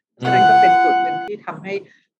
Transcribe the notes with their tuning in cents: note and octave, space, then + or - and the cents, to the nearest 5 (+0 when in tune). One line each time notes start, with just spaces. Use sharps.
F4 -30 F#5 +0